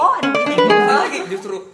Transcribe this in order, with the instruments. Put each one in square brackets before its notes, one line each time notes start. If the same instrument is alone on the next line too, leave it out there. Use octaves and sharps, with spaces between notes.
[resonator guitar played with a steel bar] C#4
D5
D4
B4
G#4